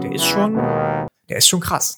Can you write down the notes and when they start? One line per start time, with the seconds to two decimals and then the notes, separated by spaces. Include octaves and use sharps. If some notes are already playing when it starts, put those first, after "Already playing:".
Already playing: C#3 F#3 B3
0.19 E2 E3
0.54 D#2 B2 D#3 G#3 B3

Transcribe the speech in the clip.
Der ist schon, der ist schon krass.